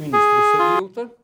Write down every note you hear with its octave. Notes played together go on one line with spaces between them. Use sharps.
G#4
F4